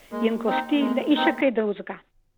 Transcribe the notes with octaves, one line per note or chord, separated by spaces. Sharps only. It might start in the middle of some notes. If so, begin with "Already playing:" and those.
G#3 A#3
C4 D#4
A#3
G#3 A3
A#3
B3 C4 D#4